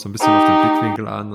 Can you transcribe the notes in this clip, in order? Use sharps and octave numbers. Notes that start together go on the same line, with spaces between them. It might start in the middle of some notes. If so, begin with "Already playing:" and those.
D#4 G4